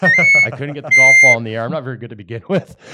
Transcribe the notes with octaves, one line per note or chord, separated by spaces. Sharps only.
A#6
C7
C#7
C7